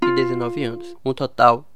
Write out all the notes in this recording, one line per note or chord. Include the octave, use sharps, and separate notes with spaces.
F4